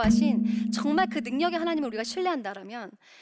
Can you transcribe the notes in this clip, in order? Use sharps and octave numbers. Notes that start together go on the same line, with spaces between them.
G#3 A#3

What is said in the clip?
하신 정말 그 능력의 하나님을 우리가 신뢰한다라면